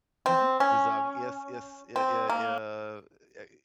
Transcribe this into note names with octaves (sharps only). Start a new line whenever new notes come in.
C4
C#4
C4
A#3